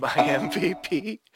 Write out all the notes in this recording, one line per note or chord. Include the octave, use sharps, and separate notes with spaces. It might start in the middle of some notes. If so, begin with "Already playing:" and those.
D4 E5 F#5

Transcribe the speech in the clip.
my MVP.